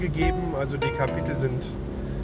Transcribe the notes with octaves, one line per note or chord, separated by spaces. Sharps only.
F#4
A#4
E2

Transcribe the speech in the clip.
gegeben. Also die Kapitel sind